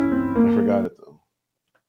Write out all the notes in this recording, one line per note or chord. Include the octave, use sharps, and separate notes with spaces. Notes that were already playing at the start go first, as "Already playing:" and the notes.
Already playing: C#4 E4
C4
A#3